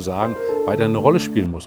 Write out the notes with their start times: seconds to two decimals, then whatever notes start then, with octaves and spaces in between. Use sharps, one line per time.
0.22 C5
0.36 A#4
0.48 D4 A4
0.72 D3
0.94 A3
1.17 D4